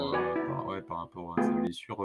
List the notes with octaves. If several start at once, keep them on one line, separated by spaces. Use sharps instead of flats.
F#4 B4 D5 G#5
E4
A3 B3 F4 G#4 G5